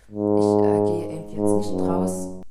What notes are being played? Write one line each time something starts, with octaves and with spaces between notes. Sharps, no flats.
G#2
G#2
F#2